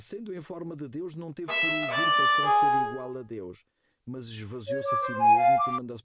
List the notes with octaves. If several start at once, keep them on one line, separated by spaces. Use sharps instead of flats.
E5
D5
G#4
C#5
D6
C5
G#5
F5
D6